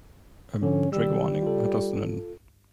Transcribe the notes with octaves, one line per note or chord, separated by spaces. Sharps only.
G#2 D3 F3 C#4
D#3 G3 E6
F4 A4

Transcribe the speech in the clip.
ähm, Trigger Warning, hat das einen,